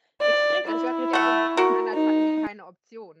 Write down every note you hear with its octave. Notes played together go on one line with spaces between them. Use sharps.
D5
E4
A3 F#5
F#4 A#4
D#4